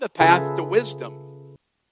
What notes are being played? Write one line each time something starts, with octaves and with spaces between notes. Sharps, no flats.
C#3 F4 G#4 A4 B4 E5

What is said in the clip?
the path to wisdom.